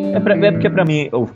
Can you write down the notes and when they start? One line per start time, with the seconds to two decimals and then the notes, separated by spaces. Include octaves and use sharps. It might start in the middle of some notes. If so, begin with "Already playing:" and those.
Already playing: G3 D4
0.14 A2
0.34 E3
0.55 A2